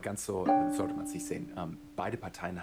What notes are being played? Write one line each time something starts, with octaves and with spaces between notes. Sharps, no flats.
D4 C#5 G5